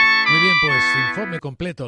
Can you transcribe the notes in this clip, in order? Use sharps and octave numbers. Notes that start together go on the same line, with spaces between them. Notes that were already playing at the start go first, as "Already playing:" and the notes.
Already playing: A3 C#4 E4 A5 C#6
B5 D6
B3 E4 A5 C#6